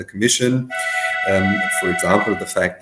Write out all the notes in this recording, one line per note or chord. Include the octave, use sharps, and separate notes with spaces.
E5 F#5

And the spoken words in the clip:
the Commission. Um, for example, the fact